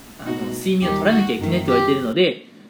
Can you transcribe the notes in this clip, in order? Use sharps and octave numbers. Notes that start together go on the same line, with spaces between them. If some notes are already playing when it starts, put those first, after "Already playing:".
B2 A3 D#4 F#4
D#2 D#3 G3 D#4 G4
F#4
F#2 D#3 A3
G4